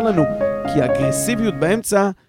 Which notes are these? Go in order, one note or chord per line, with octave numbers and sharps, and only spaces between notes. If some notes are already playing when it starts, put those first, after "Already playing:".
Already playing: G#3 F5
D#5
G#3
C#5
C#3 F5
D#5
C#5
C#3 D#5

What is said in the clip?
לנו, כי האגרסיביות באמצע